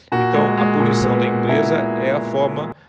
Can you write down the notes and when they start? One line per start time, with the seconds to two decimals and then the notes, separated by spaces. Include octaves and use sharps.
0.12 A#2 F#4
0.34 G#3
0.57 G#3
0.80 A#2
1.04 B3
1.26 B3
1.49 A#2 E4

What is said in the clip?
Então, a punição da empresa é a forma